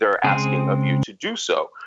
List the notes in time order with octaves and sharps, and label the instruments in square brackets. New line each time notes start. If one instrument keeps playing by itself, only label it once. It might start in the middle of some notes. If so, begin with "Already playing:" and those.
[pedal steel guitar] C#3 G#3 C4 G#4 C5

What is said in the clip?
their asking of you to do so.